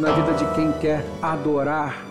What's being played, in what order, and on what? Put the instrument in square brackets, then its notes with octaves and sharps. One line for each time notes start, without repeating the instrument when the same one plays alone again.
[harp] D#2 E6 D7 [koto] F3 G3 A#3 [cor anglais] E5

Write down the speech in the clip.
na vida de quem quer adorar